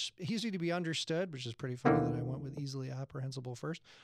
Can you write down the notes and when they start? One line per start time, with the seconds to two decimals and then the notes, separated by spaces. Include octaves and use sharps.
1.85 D#2 D3 E3 A#3 B3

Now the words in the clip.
easy to be understood, which is pretty funny that I went with easily apprehensible first.